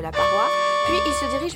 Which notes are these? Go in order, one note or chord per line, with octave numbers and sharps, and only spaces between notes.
D5 C#6